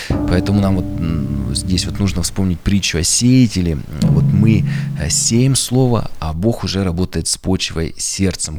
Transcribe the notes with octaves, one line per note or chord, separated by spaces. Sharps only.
C2 G#2 C4 D4
C#3 E3 G#3